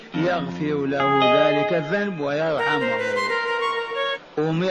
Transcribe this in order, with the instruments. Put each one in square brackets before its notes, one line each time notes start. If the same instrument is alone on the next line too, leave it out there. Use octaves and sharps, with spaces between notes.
[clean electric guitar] F2
[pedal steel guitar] G#4
[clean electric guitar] D#5
[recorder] A#4
C5
B4
C6
A#4
A#4
C#6
A#4
C#5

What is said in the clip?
يغفر له ذلك الذنب ويرحمه. أمر